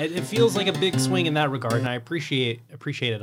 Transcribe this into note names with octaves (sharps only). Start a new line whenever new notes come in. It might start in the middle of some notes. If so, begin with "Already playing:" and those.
C3
C3
F#3
D3
C3
C3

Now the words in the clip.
It, it feels like a big swing in that regard, and I appreciate appreciate it